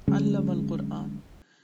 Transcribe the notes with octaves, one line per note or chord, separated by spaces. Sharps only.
D3 F#3 G#3 C#4